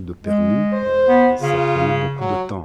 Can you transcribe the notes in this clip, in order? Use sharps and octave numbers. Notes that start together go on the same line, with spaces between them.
G#3
C5
B3
C#3 F4
F#3